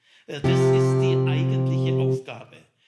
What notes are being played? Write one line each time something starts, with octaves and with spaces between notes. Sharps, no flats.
C3 F3 G4